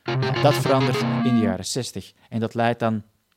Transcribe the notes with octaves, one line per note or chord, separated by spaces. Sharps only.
C3 F4
G4
C3 F4
F4
C3 G4
G#4
A#3 G#4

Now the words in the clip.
Nou ja, dat verandert in de jaren 60 en dat leidt dan